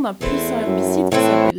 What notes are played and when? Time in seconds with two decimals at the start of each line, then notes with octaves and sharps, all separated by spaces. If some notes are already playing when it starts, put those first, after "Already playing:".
0.21 E2 E3 A3 C4 E4
0.66 F#2
1.12 A2 E3 A3 C4 E4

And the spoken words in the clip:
d'un puissant herbicide qui s'appelle